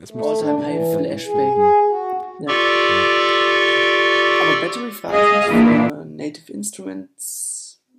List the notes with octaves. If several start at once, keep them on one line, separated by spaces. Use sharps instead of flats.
A3
D4
E3
G#4
G#4
F#4
F4 G4 A4 D5 C#6
G#4 D#5 F5
A#2 E3 D4 E4